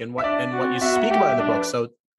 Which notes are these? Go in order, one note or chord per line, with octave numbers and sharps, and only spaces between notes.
E5
D4 D5
F#4
F#4 E5
F#5
G4 E5
E5
D4 D5
B4